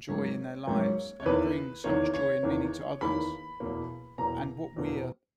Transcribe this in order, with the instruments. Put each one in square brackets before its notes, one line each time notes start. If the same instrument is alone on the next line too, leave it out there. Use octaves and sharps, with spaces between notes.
[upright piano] G#2 F#3 A#3 C#4 C#5
G#2 F#3 A#3 C#4
C#5
E2 D#3 A#3 B4
E2 D#3 A#3 C#5
C#5
E2 D#3 A#3
E2 D#3 A#3 B5
E2 B2 A#3
E2 B2 A#3 A#5
E2 B2 A#3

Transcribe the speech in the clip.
joy in their lives and brings so much joy and meaning to others. And what we are